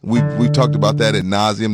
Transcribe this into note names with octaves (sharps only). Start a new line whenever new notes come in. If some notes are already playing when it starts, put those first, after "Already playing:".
D3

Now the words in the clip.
We've we've talked about that at nauseum.